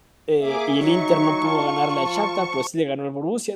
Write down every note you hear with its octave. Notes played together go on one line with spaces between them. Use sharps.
A#3 G#4 E5 D6
F#3 D#4 C#6
F4 A5
F3